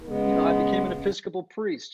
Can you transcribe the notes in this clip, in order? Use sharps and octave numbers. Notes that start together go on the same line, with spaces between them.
C#3 G#3 B3